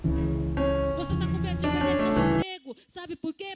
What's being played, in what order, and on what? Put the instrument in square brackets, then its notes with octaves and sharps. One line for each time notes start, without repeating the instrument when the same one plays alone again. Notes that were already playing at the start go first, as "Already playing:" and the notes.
[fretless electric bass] C#2 C#3 E3
[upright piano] C#4
[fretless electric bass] E2 C#3 F3
[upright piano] D4
C#4
A3
[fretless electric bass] D2 C#3 G3 [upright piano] E3